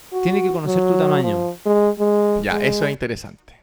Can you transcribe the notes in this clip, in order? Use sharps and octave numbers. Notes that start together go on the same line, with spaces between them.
F#4
F#3
F3
G#3
G#3
G#3